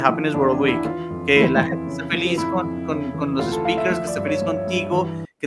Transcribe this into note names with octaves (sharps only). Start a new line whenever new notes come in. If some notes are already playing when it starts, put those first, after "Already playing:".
Already playing: D3 E4
F3
E2 D4
D4
E2
E4
E3 F4
F2
E3 E4
F2
C#3
F3
F2 E4
F2
C#3
E3
D2 F4
A4
D2 F5
E5
F3 E5
D5
G2
C#5
F3
G2
E3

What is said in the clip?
Happiness World Week, que la gente esté feliz con, con, con, los speakers, que esté feliz contigo, que